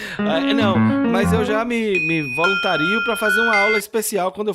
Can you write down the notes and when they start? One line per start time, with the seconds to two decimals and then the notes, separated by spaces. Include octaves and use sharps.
0.19 G#3
0.33 C#4
0.61 A2
0.75 A2
0.89 C#4
1.04 A#3
1.23 F2
1.36 B3
1.48 C#4
1.95 D#7
2.44 F6
3.26 F#6
3.53 C7